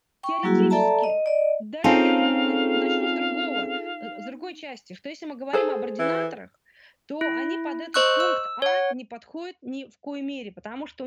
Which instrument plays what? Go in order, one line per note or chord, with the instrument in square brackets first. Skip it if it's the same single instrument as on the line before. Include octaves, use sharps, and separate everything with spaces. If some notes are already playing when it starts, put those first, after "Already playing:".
[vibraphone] G5 C#6
F#3 G3 A#3 E4 F#4 G#4
A4 D5 E5 A5 A#5
D#5
D5 D#5
[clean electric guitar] C4 C#4 [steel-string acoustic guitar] D#4 G5 [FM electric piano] F4 G#4 A4 [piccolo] F5
[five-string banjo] G#4 A4 C5
[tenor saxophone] E3
[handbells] E4
C5 D#5 C#6 E6 F#6
E6
C#5 F#5